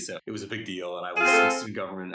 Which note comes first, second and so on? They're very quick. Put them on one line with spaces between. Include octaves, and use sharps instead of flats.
G#4 F4 C4 C5 A4